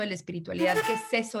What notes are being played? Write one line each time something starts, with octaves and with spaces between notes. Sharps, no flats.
E4
G5
A4
A5